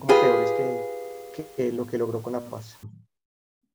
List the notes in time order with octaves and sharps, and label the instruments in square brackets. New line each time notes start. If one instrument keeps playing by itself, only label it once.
[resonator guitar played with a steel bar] F4 G4 G#4 B4